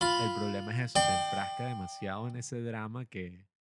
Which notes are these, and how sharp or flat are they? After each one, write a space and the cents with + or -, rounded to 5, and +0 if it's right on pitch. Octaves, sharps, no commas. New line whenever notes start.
F4 +0 B5 +0
D5 +35 G5 +0 C6 +0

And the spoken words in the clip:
El problema es eso, se enfrasca demasiado en ese drama que